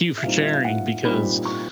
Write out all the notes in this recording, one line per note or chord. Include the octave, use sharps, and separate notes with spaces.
E5
A#2 G3 C4 D#4 F5
E5
F5
F#5
A#2 G3 C4 D#4 B5
C#6